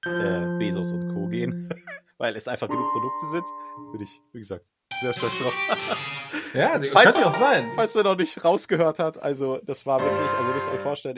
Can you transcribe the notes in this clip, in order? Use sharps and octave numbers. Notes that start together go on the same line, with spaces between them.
F3 G6
D4 G#4 A#5 C6
G5
F#3 C6
F#4
G4 G5
G4 A4
G#4 F5
G4
A#4
G2 G3 F4 C5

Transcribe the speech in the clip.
äh, Bezos und Co. gehen, weil es einfach genug Produkte sind. Bin ich, wie gesagt, sehr stolz drauf. Ja, falls kann ja auch sein. Falls er noch nicht rausgehört hat, also das war wirklich, also ihr müsst euch vorstellen,